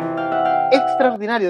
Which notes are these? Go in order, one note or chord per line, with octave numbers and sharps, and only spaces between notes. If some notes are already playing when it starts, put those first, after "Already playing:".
Already playing: F2 C3 E3
F5 G5
E5 F#5
F5 G5
E5 F#5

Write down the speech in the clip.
Extraordinario.